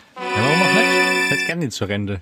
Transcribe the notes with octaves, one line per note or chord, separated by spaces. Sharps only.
F#3 B3 C#4 A6 D7 E7